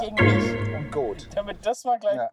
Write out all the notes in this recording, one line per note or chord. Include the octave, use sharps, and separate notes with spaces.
G#2 A#3 F4 C#5 C6 B6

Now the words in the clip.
gegen mich. Und Gut. Damit das mal gleich Ja.